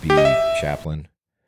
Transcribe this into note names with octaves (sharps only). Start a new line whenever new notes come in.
G4
D#5
E5